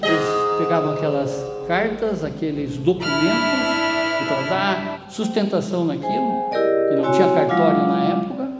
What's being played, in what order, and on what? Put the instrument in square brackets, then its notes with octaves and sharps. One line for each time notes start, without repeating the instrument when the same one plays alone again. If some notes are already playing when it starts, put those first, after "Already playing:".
[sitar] G#2 G#4 D#5
[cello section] D4 E4 E5 [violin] B5 F6
[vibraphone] G#4 C5 G#5
E4 G4 G#4 A#4 D5 D#5
C4 E4 F#4 C#5 G#5
F#3 G#3 E4 F4 F5 D6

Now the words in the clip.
eles pegavam aquelas cartas, aqueles documentos, e para dar sustentação naquilo, que não tinha cartório na época,